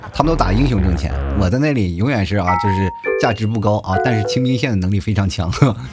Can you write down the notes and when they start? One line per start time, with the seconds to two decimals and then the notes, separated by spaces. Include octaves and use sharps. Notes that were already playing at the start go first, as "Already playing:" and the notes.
0.23 D1
0.41 F#1
0.77 C#2
1.10 C#2
2.47 G#5 A#5 E6 B6 C#7
2.65 A#5
3.04 G4 A4 B4 A6 D7
3.26 F7
3.93 F#4 A4 F5 F#5 F#6
4.25 B4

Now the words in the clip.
他们都打英雄挣钱，我在那里永远是啊，就是价值不高啊，但是清兵线的能力非常强。